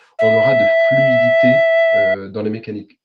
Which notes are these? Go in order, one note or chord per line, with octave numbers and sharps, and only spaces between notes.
E5